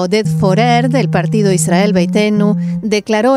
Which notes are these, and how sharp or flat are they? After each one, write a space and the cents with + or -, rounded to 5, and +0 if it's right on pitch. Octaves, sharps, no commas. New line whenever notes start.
D#3 +35
F#3 -40
F3 -15